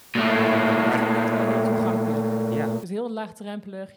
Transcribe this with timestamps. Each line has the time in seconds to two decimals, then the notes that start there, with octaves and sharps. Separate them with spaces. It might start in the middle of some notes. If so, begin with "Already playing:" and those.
0.15 A#2 A3